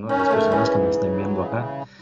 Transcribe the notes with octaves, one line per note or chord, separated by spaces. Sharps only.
D#3 C#4
D#3
C#3 A3
D#3
E3 C#4
G#2
C#3
F#3
C#3
C#3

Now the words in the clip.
personas que nos estén viendo acá.